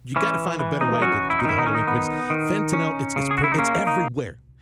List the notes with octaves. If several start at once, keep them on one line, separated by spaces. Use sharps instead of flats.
E3 C#4
E3
D#4
C#4 F#4
E4
D#4
D#3 E4
D#4
C#4
D#4
B3
D#3
C#4
C#3
G#4
F#4
E4
D#4
A#3 C#4
D#4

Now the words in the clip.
you got to find a better way to, to do the Halloween because fentanyl it's it's it's everywhere,